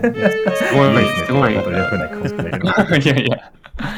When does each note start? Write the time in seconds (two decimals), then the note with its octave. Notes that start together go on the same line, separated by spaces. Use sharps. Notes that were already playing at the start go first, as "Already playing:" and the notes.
0.15 A4
0.49 C#5 D#5
0.91 D#5 D6
1.27 C5
1.73 F5
2.08 G#3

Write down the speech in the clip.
すごい、すね。すごい。い。やいや、